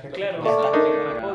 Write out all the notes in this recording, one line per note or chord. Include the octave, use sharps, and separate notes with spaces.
A3 D5
D4 D#4 A#4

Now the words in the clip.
que es lo Claro. que Ya está estás preparado.